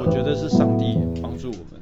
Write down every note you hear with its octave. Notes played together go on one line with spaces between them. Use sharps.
A1 B4
A2 F#3 B3
E2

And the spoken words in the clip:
我觉得是上帝帮助我们。